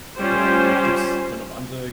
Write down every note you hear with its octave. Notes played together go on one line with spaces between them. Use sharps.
G3 C#4 F4 C5